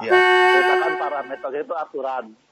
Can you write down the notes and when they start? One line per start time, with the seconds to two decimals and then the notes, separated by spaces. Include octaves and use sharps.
0.09 F#4 A5 G6